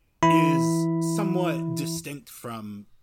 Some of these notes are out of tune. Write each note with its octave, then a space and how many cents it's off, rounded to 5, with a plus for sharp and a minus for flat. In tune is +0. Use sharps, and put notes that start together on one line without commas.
E3 +0 E4 +0 B5 +0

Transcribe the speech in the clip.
is somewhat distinct from